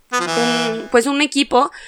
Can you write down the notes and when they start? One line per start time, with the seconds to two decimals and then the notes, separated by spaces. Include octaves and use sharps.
0.13 B3
0.20 F3
0.27 E3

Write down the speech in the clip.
un, pues un equipo